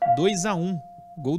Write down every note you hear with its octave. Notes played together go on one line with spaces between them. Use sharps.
F5